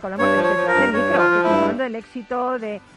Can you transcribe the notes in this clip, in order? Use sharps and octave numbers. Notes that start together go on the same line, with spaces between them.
G2 C#5
F3
C#5
F3
A#4
G2
G2 C#5
F3
F4
F3
E4
G2